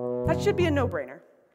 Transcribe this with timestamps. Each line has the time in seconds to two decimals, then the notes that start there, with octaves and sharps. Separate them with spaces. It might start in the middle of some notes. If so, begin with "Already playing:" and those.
Already playing: B2
0.25 F#2 C#3 F#3
0.59 F#2 C#3 F#3